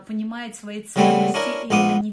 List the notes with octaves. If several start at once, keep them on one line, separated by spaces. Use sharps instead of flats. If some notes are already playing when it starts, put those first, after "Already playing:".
C#3 E3 G3 A3 B3 C4
C#4 D4 E4 A#4
A#1 G#2 B3 F4 D6 D#6